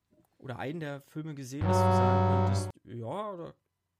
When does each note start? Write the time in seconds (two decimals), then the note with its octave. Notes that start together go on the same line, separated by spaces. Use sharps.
1.61 G2 F#3